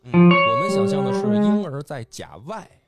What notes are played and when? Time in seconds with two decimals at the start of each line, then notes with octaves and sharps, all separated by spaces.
0.14 F3
0.31 C#5
0.68 G3
1.24 G#3